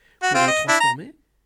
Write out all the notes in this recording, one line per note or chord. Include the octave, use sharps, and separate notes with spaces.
F#4
C4 F4
D#5
D4 E4
A#5